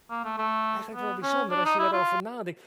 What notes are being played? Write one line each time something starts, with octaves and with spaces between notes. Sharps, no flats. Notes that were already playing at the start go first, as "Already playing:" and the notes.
A#3
A3
A3
B3
C#4
D4
D#4
E4
F4